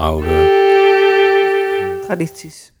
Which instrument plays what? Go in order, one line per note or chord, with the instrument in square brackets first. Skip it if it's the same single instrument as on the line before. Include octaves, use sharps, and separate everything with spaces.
[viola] G4 A4